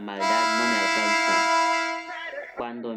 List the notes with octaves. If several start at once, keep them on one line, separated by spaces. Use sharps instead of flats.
E4 F5